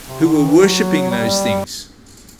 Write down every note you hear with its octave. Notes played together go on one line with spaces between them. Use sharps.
C3
D3
D#3
E3
F#3
G3